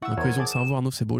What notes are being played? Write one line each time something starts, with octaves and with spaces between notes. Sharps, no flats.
E4 E5 F#5 C#6 E6
E2 A#4 C5 C#5 G#6
G#4 A5 D6
E7